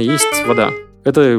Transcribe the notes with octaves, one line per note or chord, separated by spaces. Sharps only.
E4
A4
D4
G#4